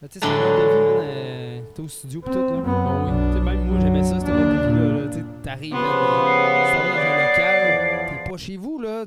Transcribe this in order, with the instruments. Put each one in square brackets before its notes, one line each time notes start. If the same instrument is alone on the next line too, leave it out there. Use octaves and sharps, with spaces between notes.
[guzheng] A2 D3 F#3 G#3 A3
[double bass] C4
F#2 B3
B1 D4
F#2 F#3
D#2 D4
A#2
[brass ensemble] C#3 F3 G4 [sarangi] B3 [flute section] C6
[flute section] F#5 [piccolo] C7
[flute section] C#5 D5 F#5
[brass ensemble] E2 F3